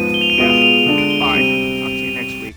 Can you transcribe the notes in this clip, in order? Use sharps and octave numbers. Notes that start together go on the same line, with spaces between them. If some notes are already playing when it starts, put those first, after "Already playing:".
Already playing: G#2 F3 B3 D#7
G7
F7
D#7
B2 G#3 B3 F4 G#4 D7
F7
D#7
F7
F7
D3 G#3 D4
D7
G7
F7
C3 G3 C4 D#7